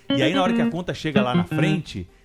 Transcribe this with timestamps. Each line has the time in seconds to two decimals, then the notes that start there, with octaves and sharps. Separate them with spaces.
0.10 C#4
0.22 D#4
0.34 C#4
0.46 A#3
1.16 G#3
1.34 F3
1.51 D#3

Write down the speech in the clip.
E aí, na hora que a conta chega lá na frente,